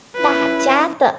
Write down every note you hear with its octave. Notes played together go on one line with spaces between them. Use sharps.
C#4 E4 B4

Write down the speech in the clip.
大家的。